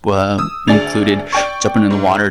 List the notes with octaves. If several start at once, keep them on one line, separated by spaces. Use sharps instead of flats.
D#6 E6
D2 G#4 D5 A6 F7
D5 G5 C#6
G#2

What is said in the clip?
uh, included jumping in the water